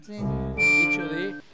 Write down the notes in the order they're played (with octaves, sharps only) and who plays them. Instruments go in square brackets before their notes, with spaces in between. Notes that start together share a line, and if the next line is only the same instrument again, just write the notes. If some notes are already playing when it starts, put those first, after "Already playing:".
[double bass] C2 G#3
[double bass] D3 F3 [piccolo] D7
[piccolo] G6